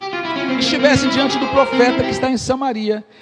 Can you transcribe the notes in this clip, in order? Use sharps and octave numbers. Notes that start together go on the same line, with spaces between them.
G4
F4
E4
C#4
C4
A#3
C4
C#4
E4
G4
G#4
C5
A#4
C4
E4
G4